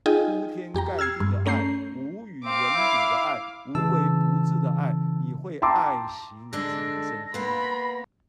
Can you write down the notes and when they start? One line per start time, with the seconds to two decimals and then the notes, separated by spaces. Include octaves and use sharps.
0.06 D#4 F4 G#4 D#5 G5 G#5
0.74 F2 G4 G5 A#5
0.99 E6 F6 G#6 C7
1.20 G2
1.46 A3 C#4 A#5 G6 C7
2.45 C4 F5 D6
2.76 E4
3.75 C#3 E3 A5 E6
5.62 G5 A5 A#5 C6 D6
6.53 D3 G#3 D4 A4 A#6
7.34 A#3 B3 B5 C6